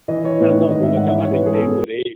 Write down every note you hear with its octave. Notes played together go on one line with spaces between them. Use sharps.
E3 D#5
E3 C#5
A2 B4
D#3 C#5
D#5
G#2
E5
G#2 F#5
E3 E5
C#5
E3
B4
G#2 G#4
A4
B2 G#4